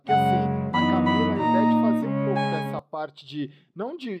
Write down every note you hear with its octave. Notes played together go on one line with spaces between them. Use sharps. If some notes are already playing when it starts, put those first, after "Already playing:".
F#2 C#3 G#3 F#5
F#2 E3 B3 D#4 B5
B5
A#2 A#3 D#4 A#5
C#3 G#3 C#4
G#5